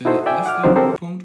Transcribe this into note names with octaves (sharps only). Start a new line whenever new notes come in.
D#4 E4 F#4 A4 C5
D5 E5 G5 G#5
F#5 D6 F6
D3 F3 F#3 C4 D#4 C5
C4 G4 A4 A#4 C5